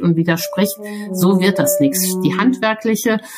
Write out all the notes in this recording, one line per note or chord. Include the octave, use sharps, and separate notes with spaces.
D5
G#3
F#3
D5
F#3